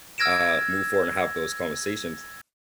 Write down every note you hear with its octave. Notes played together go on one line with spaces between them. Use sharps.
E6 F6 G#6 A#6 D7 E7